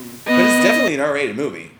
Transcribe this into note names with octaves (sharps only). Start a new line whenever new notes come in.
B3 D#5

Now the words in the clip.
But it's definitely an R-rated movie.